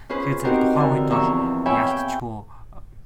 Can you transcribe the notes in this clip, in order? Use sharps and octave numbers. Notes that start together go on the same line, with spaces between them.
C#4 F4 G#4 B4 C5
C4 D#4 F#4 G4 A#4 C5
D3 E3 A#4
E2 F3 A#4 E5 A#5 C#6
C#5 E5 F5 G5 G#5 B5
G5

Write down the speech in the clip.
Тэгэхээр зэрэг тухайн үед бол яалтчгүй